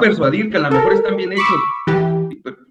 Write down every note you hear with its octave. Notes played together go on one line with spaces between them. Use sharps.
A4 A#4
B5 C#6 D6 E6
E3 G4